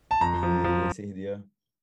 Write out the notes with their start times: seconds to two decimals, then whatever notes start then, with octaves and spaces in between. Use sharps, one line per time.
0.11 A5
0.21 F2 A#5
0.43 F3
0.64 F3